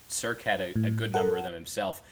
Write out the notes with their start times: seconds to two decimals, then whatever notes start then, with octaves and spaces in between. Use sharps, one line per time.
0.76 A2
1.14 A4 A#4 F#5